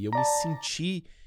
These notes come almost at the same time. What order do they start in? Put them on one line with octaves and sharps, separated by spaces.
A#5 D5 A5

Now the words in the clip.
E eu me senti